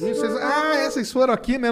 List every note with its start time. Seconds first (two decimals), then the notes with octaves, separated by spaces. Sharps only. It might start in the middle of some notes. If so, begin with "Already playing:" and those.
Already playing: A4 B4
0.15 D4
0.41 D4
0.67 D#4